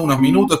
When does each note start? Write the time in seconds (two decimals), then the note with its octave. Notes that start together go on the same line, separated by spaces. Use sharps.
0.18 C4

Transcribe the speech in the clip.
unos minutos